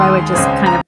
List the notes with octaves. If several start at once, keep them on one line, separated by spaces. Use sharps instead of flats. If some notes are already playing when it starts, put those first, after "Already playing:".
Already playing: D#2 D#3 G#3 C6 D#6
C#2 C#3 G#3 C4
A#5